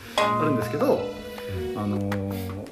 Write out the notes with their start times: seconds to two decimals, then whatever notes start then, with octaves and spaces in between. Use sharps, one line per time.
0.18 A#2 G#3
0.56 F5 F#5 E6
0.87 B4
1.45 F#4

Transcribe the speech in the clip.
あるんですけどうんあのー